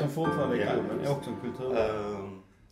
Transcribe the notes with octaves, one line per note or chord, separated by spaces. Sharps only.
G#1 G2 F3 A4 D6 G6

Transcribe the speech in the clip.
som fortfarande är i klubben. Är också en kulturbärare. Eh,